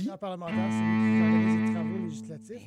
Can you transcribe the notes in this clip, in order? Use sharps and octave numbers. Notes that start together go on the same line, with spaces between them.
A2 A3